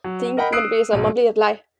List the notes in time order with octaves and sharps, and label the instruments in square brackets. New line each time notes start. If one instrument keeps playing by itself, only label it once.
[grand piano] F#3
A#4 D#5 F#5 G5 B5
D#6 E6 F#6 C7 D7
B1 G#2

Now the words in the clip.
ting. Men det blir sånn, man blir litt lei.